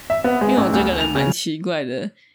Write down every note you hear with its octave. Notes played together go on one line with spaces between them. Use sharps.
E5
B3
G#3
A1
D2
F7
C#3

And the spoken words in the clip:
因为我这个人蛮奇怪的，